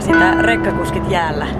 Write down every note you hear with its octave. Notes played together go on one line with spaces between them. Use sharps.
E4 F#6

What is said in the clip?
sitä Rekkakuskit jäällä?